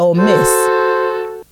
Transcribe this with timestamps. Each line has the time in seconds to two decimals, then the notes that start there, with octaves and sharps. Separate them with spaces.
0.18 F#4 A4 C5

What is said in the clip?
or Miss.